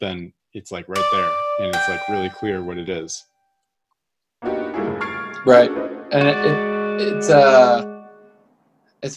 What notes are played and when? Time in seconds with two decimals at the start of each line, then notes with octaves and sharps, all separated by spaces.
0.96 D5
1.73 G5
4.42 A#3 B3 D4 D#4 F#4 G4
4.74 G3 A3 A#3 E4 F#4 G#4
4.87 F1
5.01 C#6 F6 G#6 A6 C7 D7
5.54 A#3 C#4 D4 F#4 G#4 A4
5.74 A3 D4 E4 B4 C5 D#5
6.21 G#3 F#4 D5